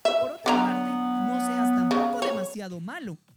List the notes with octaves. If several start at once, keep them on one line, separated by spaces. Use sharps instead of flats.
E5
D3 F#3 B3 F4 A#5
C#3
C#5